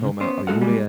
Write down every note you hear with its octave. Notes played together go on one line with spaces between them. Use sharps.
B3 C#4 C5
G#3 F#4 A4 F5 F#5
G3 G#3 A#3